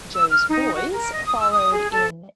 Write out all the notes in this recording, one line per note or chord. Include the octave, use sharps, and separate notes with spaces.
E6
F6
D#4
F#4
A#4
D#5
D#6
E6
D#6
G#4
A4